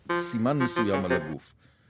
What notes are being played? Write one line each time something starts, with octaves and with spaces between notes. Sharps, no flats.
F3
F3
F3
C#3
C3